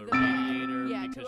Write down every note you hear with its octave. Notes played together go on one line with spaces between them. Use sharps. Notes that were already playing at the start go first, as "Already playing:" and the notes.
C4 E6 A6 D7